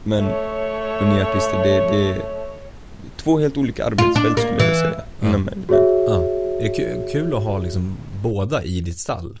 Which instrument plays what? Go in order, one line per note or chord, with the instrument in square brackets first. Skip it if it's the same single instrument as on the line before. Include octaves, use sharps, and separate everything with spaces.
[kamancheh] A3 [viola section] C#5
[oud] F4
D4
A#3
E3
[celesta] F#4 G#4 C#5 E5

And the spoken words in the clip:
Men med nya artister, det, det är två helt olika arbetsfält skulle jag väl säga Ja. inom management. Ja. Är det kul, att ha liksom båda i ditt stall?